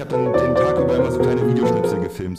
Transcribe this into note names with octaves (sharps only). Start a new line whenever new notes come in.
F#3 A4 B4
C#5
E2 C5 D5
F#3 C5 D5
E2 B4 C#5
B4
B2 A#4 C5
B2 G#4 A#4
A#2 G#4
F3 A4 B4
F3 G#4 A#4